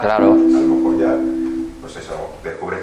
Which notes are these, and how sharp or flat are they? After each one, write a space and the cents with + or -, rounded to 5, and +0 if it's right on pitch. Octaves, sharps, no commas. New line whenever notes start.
C4 +0 E4 -10